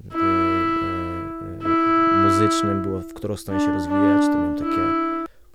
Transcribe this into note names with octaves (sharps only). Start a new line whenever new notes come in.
E4
E4
D4
D4
E4